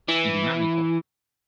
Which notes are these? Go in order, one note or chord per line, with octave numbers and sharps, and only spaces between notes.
E3